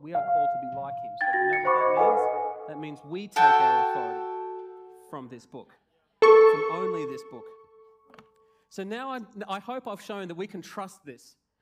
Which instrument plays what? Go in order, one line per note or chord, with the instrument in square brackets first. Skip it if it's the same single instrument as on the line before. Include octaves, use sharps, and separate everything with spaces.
[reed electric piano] F5
[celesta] G5 G#6 A6
F#4 G5 A#6
F5 C#7
C5 F#5 B5 C#6 D6
D#5
A4 B4 D#5 F5 F#5 G#5
[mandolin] F#4 A4 G5 A5
[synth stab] A4 C#6